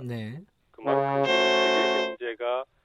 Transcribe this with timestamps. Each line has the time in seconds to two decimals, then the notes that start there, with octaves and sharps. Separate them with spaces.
0.84 C#3
1.26 A3 C#4 F#4 C5